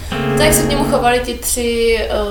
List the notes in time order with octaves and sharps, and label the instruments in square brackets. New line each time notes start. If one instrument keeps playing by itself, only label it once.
[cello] C#3 G#4 [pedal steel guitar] A3 A#3 C4